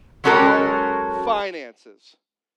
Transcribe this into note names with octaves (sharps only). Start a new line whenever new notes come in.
F#3 G#3 C#4 F#4 A4 A#4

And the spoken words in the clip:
our finances